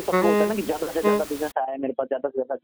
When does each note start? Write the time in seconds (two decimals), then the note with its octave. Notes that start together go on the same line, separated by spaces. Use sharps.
0.13 F#3
0.22 G#3
1.04 G#3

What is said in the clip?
सबको होता है ना कि ज़्यादा से ज़्यादा बिज़नेस आए मेरे पास ज़्यादा से ज़्यादा